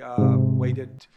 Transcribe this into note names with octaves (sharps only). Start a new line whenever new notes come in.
G#2 C3